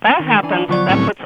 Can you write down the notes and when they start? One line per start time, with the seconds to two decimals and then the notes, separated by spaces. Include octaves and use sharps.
0.20 D#3
0.43 E3 D4 G#5
0.69 D3 F3 F#3 B3 D5 C#6
0.89 C2 A2 C#4 C#5 C#6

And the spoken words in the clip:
that happens, that puts